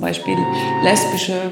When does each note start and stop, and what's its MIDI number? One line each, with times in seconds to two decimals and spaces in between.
0.25 1.24 45
0.25 1.24 49
0.25 1.24 60
0.25 1.24 66
0.25 1.24 67
0.25 1.24 82